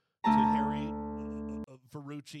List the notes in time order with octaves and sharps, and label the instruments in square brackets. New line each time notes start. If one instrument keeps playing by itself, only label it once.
[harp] D2 A3 A5 A#5